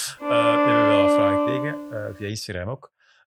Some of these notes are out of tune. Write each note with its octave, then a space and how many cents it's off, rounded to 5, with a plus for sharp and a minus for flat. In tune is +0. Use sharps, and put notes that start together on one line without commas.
D4 -5 C5 -25